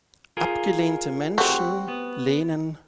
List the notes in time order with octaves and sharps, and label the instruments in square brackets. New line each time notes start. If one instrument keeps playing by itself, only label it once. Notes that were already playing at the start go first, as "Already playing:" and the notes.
[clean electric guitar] F4 G#4 A#4
[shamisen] G3 A3 C4 [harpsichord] F#4
[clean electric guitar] B3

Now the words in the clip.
abgelehnte Menschen lehnen